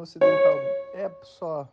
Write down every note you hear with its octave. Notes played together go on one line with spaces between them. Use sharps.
C#5